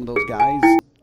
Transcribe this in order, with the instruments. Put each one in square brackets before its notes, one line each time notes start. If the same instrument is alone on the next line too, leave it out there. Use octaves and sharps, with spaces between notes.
[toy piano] G#4
G#5
E4 G5